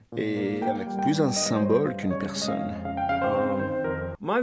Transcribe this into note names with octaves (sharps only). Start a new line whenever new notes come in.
A#2
A#3
A#3 G5
G3
G5
G2
G2 D#5
C5
G2 C#5
G2 F5
D#5
C#3 C#5
G#3
D#5
F5
F2
C#3 F5
G5
C#3 F5
C5
C4
D#3 C5
F2 A#4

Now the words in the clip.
est plus un symbole qu'une personne. Um, my